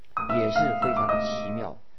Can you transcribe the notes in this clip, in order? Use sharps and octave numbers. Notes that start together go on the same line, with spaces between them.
D#6
E5 E6
F5 F6
E5 E6
D6
D#5 D#6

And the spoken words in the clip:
也是非常的奇妙，